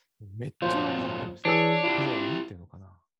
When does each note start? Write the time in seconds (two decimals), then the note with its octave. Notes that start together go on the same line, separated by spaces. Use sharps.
0.62 F#2 A#2 F3 F4 C5 C#5
1.45 E3 D4 G#4 C#5 E6
1.84 E4 F4 G4